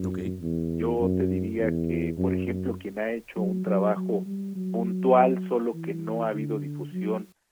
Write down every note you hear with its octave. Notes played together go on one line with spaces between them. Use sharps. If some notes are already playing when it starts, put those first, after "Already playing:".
Already playing: F#2
E2
F#2
E2
F#2
F#2
F#3
F#3
F#3
G3
F#3
E3
D3
F#3